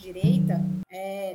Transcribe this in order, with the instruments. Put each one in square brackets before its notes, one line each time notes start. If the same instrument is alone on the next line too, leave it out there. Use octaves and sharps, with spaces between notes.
[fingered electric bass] D#3 F#3